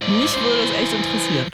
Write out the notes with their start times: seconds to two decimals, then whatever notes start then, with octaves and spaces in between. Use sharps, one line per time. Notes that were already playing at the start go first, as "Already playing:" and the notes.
0.02 G#2 D5
0.34 E3 C5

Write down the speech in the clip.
Mich würde es echt interessieren.